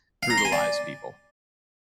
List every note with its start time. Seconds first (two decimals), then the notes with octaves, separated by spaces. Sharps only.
0.23 F5
0.30 A#5
0.38 C6
0.45 G#5
0.52 D5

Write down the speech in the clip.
brutalize people.